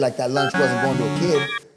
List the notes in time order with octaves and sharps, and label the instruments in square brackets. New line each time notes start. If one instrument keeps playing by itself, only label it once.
[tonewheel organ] G4 F5 G6 [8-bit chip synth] E6
[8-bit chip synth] F#3 C#4 [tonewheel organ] C#5 F#5 G#5
[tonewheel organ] D3
D6 G#6 A#6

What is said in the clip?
like that lunch wasn't going to a kid.